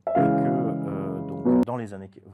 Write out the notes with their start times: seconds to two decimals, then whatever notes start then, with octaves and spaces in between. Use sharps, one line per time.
0.07 E5
0.15 C#3 E3 G#3 F5
1.45 B2 F#3 B3